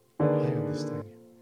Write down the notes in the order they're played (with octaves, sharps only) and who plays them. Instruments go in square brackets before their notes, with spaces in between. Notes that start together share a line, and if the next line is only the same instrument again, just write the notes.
[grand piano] D3 [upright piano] D#3 A#3 D4 G#4 B4